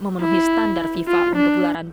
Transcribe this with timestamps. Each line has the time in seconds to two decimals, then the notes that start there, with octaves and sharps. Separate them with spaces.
0.21 E4
1.07 F4
1.36 D4